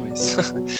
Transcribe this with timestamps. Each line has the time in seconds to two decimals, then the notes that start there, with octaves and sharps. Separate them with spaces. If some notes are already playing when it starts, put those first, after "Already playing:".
Already playing: E2 B2 F#3
0.11 D5
0.19 E2 B2 F#3 B4
0.54 B2 F#3